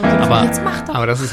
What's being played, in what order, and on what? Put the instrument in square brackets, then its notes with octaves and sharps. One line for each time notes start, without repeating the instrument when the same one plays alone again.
[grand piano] F2 E3 A#3